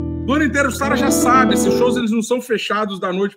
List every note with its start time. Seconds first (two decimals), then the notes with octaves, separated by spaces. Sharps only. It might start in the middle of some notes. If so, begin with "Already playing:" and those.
Already playing: E2 B2 D4
0.82 A3
0.91 B3
0.99 D4
1.07 E4
1.21 E4
1.34 A3
1.49 B3
1.62 E3 B3 G4 A4 B4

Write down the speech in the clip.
Do ano inteiro, os caras já sabem, esses shows eles não são fechados da noite